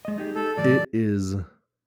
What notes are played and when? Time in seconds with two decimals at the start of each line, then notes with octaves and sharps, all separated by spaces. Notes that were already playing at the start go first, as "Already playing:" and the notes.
0.05 G#3 D#5
0.18 D#4 G4 G#4
0.35 A4
0.57 A2 D#3 F#3 D5